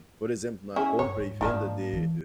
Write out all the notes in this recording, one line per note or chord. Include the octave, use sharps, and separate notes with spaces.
C#4 E4 G#4
G2 C#5
G#2
G#2 D#3 F3 A#3 D4
E3